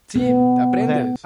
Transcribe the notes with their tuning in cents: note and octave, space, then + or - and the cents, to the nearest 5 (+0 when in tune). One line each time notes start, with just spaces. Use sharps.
B3 +20